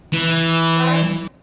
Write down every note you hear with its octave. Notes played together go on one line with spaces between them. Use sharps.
E3